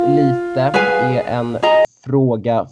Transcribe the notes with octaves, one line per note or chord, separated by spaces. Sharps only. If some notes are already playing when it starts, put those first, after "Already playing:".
Already playing: F4
G#4 B4 F5 G#5
G#4 D#5 A#5